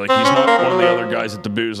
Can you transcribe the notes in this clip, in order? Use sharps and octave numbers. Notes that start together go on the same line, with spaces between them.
C4
C#4
C4
A#3
F3
F#3
F3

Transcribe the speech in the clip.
Like he's not one of the other guys at the booth.